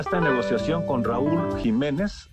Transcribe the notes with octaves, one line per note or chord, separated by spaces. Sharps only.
G4
A4
B4
G3 D5
A2
G3
D4
G2
E4
G4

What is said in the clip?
está en negociación con Raúl Jiménez?